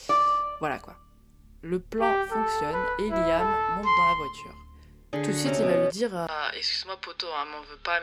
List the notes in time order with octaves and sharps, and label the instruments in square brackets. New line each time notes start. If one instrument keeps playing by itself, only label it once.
[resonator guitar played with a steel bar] D5
[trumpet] G4
A4
B4
E4
A4
C6
[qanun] D3 G#4
F#4
C3 C#4 A#5
B2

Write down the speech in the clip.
voilà quoi. Le plan fonctionne et Liam monte dans la voiture. Tout de suite, il va lui dire euh, ah, Excuse-moi, poto, hein, m'en veux pas,